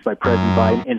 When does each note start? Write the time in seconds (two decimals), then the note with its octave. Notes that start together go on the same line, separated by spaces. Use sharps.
0.24 F#2